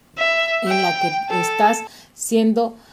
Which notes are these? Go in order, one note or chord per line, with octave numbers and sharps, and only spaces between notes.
E5
G5
A4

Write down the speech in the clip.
en la que estás siendo